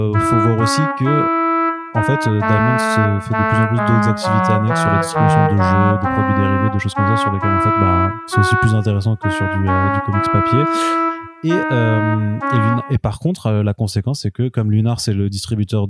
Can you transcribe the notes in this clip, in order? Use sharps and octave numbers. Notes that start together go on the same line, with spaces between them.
E4
C#4
E4
D#4
A3
A3
G#3
F#3
E3
D#3
F#3
C4
C#4
E4
F#4
D#4
C#4
E4
D#4
C#4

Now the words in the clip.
faut voir aussi que en fait, Diamond se fait de plus en plus d'autres activités annexes sur la distribution de jeux, de produits dérivés, de choses comme ça, sur lesquelles en fait, bah, c'est aussi plus intéressant que sur du du comics papier. Et, euh, et, par contre, euh, la conséquence, c'est que comme Lunar, c'est le distributeur